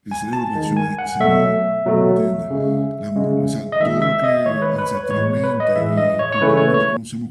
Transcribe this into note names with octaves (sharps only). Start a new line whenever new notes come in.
G#5
A5
D#3 G#3
G#5
F#5
B2 F#3 A3 E5
B2 F#3 A3
C#3 G#3
C#3 G#3
D#5
D#3 G#3 E5
E5
D#5
D#3 G#3 C#5
B4
B4
C#5
A2 E3 G#3 C#5
C#5
B4
D#5
A2 E3 G#3 E5
D#5
C#5
C#5
C#3 E3 A3 B4
C#5
C#5